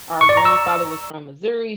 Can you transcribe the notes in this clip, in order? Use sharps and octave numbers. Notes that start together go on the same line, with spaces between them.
C#6
D5
A#5
E6